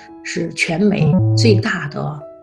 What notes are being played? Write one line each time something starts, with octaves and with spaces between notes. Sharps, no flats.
D#3
D3
F#3
A2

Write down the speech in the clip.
是全美最大的